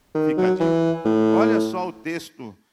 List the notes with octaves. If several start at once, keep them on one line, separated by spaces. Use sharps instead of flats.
D#3
F#3
E3
A2